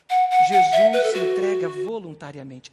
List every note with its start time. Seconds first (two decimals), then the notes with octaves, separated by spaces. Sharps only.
0.10 F#5
0.31 F#5
0.52 F#5
0.72 E5
0.93 B4
1.03 A4
1.13 F#4